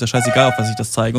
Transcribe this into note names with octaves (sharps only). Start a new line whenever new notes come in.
F#5
D#5
F#5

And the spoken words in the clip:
ja scheißegal, auf was ich das zeige.